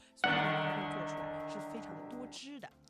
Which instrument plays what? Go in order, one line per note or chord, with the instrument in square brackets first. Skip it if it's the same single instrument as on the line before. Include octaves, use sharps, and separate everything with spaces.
[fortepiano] C2 D5 F#6 [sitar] D3 D#3 [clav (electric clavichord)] F#5